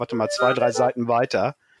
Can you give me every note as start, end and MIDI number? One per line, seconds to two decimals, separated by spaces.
0.10 0.21 70
0.24 0.37 74
0.37 0.53 67
0.37 0.53 75
0.37 0.53 87
0.37 0.53 89
0.58 0.70 73
0.58 0.70 74
0.74 0.86 69
0.74 0.86 71
0.74 0.86 79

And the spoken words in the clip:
warte mal, zwei, drei Seiten weiter